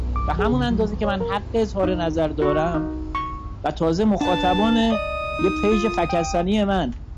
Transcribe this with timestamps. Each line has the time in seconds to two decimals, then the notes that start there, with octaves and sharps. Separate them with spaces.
0.16 D6
0.39 G#4
0.52 C#3
0.70 F#3
0.85 F2
1.04 C#5
1.20 A#4
1.83 D#4
2.42 F#4
2.74 D#4
3.15 C#6
4.21 D4 B4 A5
4.92 D5 D#5 D#6
5.39 D#4
5.72 F4
6.09 G5